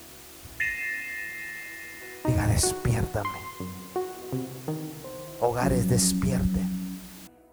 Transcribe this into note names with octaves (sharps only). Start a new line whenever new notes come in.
A6 A#6 C7 D#7 E7
D#4
F#4
C6
F#2
F#4
C3
D#3
C5
A1 F3 F#3 C#4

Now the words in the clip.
Diga, despiértame. Hogares despierten.